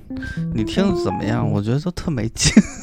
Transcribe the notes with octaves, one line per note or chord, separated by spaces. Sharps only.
C4
G6
E3
E4
A3
F4
G#5
D4
D3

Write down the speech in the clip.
你听的怎么样？我觉得都特没劲。